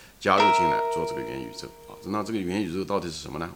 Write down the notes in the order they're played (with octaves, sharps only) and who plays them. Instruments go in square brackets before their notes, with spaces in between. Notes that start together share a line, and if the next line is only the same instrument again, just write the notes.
[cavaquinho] A#4 E5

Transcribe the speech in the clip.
加入进来做这个元宇宙啊，那这个元宇宙到底是什么呢？